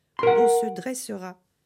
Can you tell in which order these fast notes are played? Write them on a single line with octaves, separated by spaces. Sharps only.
C6 A#4 F#5